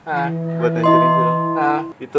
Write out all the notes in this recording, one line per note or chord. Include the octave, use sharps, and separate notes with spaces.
E3
E4 D#5 C6